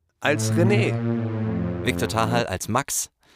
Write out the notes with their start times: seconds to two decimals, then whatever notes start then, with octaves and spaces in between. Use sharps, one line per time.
0.23 A2
0.53 A#2
0.83 A#2
1.13 A2
1.43 F2
1.73 F2